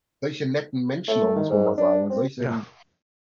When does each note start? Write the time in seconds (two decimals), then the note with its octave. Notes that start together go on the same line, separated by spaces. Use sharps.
1.08 A3
1.36 D#3
1.50 G#2
1.78 D4
2.10 C4